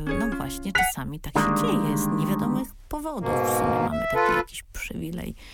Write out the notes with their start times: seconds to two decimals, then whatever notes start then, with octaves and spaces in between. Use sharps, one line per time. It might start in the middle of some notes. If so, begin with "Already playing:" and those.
0.06 C#4 G#4 C#5
0.32 C#4 F4
0.75 F#5 G#5 F#6 B6 F7
1.35 D3 D#3 G3 G#3 A#3 D4
3.21 G#2 B2 A#3
3.92 E5
4.15 F4 A4 B4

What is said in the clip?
no właśnie czasami tak się dzieje z niewiadomych powodów. W sumie mamy taki jakiś przywilej